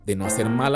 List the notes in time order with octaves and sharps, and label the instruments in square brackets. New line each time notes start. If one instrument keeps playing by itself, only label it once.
[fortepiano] A2 C5
A#3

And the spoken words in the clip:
de no hacer mal